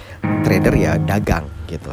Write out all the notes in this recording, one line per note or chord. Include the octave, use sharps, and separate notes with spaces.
G#2 D#3